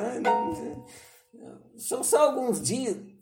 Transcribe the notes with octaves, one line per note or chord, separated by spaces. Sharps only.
B4 F5 F#5 A#5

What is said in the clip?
Né? São só alguns dias.